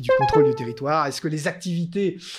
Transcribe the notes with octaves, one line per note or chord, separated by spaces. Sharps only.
C5
G#5
A4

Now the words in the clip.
du contrôle du territoire? Est-ce que les activités